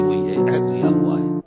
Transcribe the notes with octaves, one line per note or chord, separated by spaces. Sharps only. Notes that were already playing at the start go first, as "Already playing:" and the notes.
Already playing: D3 F#3 F#4
B2 F#3
D3 F3 D#4